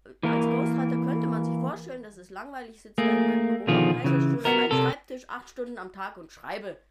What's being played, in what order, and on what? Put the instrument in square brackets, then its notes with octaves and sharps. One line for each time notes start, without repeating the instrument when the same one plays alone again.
[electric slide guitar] E3 A#3 A#4
[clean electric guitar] A3 A#3 G#4
B2 D3 D#3 F3 F4 G#4
C#3 E3
B3 F#4 A#4
C3 A4